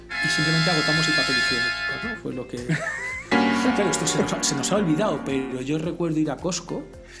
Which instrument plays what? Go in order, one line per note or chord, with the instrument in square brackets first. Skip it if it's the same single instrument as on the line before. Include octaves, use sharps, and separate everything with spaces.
[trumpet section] A4 C5 E5 F5 G#5
[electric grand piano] G2 A#3 C#4 F#4 G#5 B6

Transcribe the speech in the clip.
y simplemente agotamos el papel higiénico, ¿no? Fue lo que... Claro, esto se nos, se nos ha olvidado, pero yo recuerdo ir a Costco